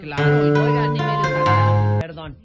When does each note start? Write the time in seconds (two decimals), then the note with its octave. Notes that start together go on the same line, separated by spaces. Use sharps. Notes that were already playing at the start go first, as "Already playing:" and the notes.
0.17 D3
0.55 B4
0.99 F4
1.24 C5
1.46 G#2